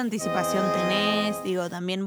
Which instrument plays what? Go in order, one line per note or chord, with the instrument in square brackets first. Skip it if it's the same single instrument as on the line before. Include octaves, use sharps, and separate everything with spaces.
[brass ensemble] E2 C4 G#4 D#5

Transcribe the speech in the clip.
anticipación tenés? Digo, también